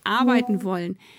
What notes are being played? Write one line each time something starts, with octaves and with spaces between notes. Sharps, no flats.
B3